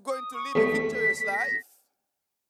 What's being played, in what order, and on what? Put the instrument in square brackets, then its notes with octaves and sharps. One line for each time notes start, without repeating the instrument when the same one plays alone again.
[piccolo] D#6
C#6
[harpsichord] E2 G3 A3 [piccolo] B6
[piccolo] A#6